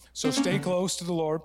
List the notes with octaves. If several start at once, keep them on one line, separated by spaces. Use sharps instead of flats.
C4
A#3 C#4
D3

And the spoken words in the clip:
So stay close to the Lord.